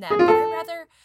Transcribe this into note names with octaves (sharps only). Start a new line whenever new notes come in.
G#4
F4
A4